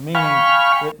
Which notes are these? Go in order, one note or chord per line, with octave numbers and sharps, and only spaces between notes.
F5 G5 G#5 B5 C#6 F6